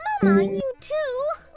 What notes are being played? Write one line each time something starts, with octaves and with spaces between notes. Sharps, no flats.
G3